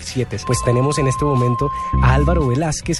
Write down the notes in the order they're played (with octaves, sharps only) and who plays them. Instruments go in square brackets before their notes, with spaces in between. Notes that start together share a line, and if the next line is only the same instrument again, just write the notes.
[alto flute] C6
[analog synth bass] C2